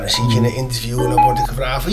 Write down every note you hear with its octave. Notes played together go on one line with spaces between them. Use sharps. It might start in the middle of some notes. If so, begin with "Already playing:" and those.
Already playing: C#5
B5
D#4 A#4 C#5 C#6
G#5